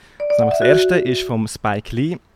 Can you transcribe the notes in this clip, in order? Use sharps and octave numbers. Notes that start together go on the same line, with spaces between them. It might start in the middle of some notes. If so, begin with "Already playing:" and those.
D5
D5
F#5
E5
F#4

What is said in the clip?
Das, nämlich das erste ist vom Spike Lee.